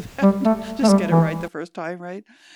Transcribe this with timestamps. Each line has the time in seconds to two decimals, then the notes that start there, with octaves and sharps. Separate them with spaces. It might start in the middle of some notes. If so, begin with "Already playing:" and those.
0.23 G3
0.45 A3
0.83 A3
0.89 G3
1.12 E3